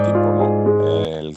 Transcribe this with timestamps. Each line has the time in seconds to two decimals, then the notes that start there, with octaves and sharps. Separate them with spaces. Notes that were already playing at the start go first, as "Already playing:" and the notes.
Already playing: G#2 D5
0.15 F4
0.40 G#4
0.66 G#3